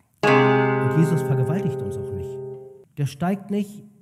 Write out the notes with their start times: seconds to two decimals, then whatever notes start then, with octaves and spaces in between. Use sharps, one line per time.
0.23 C3 G#3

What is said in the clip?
Und Jesus vergewaltigt uns auch nicht. Der steigt nicht